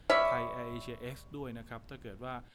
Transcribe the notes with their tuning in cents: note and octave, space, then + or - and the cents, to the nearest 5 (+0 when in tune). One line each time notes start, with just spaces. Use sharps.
G3 +20 C#5 +10 E5 +0